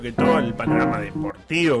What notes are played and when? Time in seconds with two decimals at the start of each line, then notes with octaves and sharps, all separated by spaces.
0.18 C#3 G#3 B3
0.67 D#3 F#3 A#3
1.15 D#3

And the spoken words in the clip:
que todo el panorama deportivo